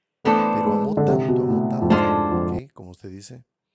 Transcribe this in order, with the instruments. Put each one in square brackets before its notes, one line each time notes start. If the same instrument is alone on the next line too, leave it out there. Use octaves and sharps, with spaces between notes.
[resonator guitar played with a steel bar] E3 B3 D4 A4 C5 [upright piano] A3
[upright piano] G#3
D3
C3
B2
A2
F2
[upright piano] G#2 [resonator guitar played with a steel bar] G#3 D4 F4 A4 C5
[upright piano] F2